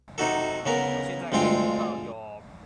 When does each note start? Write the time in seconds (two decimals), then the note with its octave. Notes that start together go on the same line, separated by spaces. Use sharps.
0.18 C3 D#4 F#4 A4
0.66 C#3 B3 A#4
1.32 D2 G2 G#3 C4 F4 G5